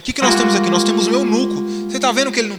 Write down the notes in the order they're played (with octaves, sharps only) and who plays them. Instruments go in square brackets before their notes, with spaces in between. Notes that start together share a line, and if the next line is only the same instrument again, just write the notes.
[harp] G3 F4 [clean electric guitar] G#3 A#3 F#4